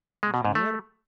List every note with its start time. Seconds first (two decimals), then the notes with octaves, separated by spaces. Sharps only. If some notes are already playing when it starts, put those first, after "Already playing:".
0.23 G#3
0.34 B2
0.45 G#2
0.55 A3